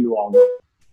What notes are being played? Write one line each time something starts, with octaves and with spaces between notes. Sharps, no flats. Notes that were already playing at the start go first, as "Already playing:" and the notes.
B4